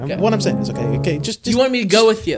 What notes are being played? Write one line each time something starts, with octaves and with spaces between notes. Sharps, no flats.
C#2 C#3 F#3 A3
G#3 C4
C#2 C#3 A3 C#4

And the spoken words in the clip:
Okay. What I'm saying is okay. Okay, just, just You want me to go with you?